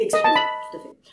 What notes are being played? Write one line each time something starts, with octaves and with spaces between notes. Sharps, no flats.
D#5
A5
B5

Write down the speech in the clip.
Exactement, tout à fait.